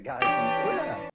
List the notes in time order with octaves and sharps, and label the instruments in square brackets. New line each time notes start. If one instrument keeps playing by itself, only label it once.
[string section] E3 C#4 D4 [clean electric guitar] G4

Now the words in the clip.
guys in, in Yeah.